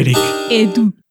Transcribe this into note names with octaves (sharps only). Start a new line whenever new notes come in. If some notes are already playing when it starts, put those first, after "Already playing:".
D4 D#4 G4 A#4 D#6